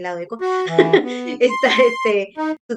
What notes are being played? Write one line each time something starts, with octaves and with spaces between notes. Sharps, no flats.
F#4
E3
B3
C6
D#4